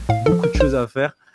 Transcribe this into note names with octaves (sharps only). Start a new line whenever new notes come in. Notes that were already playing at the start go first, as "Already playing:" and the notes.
Already playing: A#1
A2 F5
A4
F3
A#4
A#1
C5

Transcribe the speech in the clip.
beaucoup de choses à faire